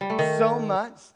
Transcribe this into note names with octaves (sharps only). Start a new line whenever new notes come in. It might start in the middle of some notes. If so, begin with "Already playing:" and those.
G3
A3
D#3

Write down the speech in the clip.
so much